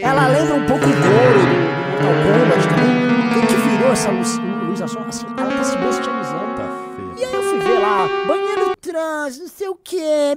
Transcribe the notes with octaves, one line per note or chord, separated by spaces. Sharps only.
D#3
D3
C#3
B2
C#3
C3
C#3
D3
D#3
E3
G3
B3
A#3
B3
A#3
A3
A#3
C4
C#4
C4
F#4
G4
G4
F#4
G4
F#4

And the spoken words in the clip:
Ela lembra um pouco o Goro do, do Mortal Kombat também. O que que virou essa Lu, Lu, Luísa Sonza? Assim, ela tá se bestializando. Tá feia. E aí eu fui ver lá, banheiro trans, não sei o quê.